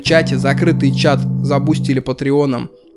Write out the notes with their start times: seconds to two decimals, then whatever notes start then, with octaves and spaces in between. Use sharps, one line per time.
0.06 C3 F#3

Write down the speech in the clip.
чате, закрытый чат за Бусти или Патреоном,